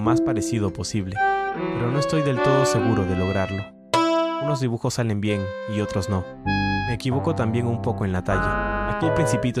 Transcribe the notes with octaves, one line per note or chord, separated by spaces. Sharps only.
E4
G4 G5
E3 F#3
C#5
D4 F#4
C4
E5
E4
C5
G1 G2 G#5
G2
G1 G#3 D#6 E6 F#6
A2 G#4 B4 C#5 D#5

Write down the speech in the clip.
más parecido posible, pero no estoy del todo seguro de lograrlo. Unos dibujos salen bien y otros no. Me equivoco también un poco en la talla. Aquí el principito